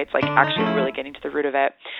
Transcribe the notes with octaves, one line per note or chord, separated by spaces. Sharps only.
D3 D4
D#4
F3 A3 C#4
E4